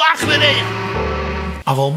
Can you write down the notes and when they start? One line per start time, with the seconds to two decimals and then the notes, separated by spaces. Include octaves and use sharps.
0.21 C#2 A2 F#3 G3
0.94 D2 A4 B4 C5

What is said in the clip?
אח ורע. אבל